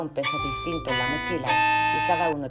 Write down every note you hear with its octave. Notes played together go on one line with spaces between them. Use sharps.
D6
B3
D#4 A5